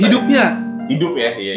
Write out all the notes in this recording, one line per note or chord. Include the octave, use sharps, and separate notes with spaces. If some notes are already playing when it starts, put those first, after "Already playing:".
Already playing: D3 A3 A5
A2 G3 A#3 G5
F5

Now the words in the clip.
hidupnya, Hidup ya, iya.